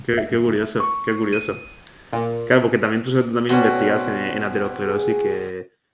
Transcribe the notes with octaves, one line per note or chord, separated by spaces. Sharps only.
E5
C#6
D#7
A#2
B2 C4 C#4 D5
G#4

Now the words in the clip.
Qué, curioso, qué curioso. Claro, porque también tú, también investigas en, en aterosclerosis, que,